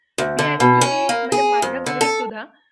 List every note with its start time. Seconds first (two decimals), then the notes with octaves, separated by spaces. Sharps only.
0.18 D2
0.39 D3
0.60 B2
0.81 C#4
1.09 A#3
1.32 G#4
1.62 F2
1.86 D3
2.01 A4